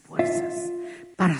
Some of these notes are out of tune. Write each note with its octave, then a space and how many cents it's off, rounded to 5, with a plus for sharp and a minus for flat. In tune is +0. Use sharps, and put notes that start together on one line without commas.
F4 +0 E5 +10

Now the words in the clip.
fuerzas para